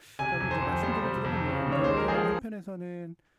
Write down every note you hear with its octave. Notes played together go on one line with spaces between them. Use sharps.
C3 G#5
F2
C5
F2
G3 C5
C3
F2
C#3
D#2
C#5
G#3 C5
A#4
F3 G#4